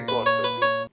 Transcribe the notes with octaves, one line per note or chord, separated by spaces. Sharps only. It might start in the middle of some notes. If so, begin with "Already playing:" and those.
Already playing: A#2
B4
C#5
B4
C#5